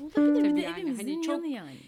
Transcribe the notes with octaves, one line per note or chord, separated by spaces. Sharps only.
D4